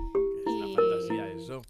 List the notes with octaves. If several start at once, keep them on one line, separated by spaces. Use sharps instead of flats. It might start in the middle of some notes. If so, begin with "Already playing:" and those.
Already playing: E4
G4
E4
A#4
E4